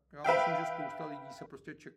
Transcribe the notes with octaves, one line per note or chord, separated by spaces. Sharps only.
B4 E5 F5 G5